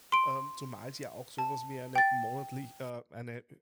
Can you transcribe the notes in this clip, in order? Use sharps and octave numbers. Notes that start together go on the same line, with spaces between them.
C6 D7
A5
G5 A6